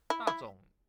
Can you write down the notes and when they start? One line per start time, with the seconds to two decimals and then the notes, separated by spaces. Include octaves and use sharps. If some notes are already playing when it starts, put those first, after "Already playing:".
0.10 E4
0.27 E4